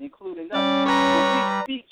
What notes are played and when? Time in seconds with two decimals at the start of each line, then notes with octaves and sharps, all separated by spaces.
0.54 G3 C#4 D5
0.86 B4 C#5 A#5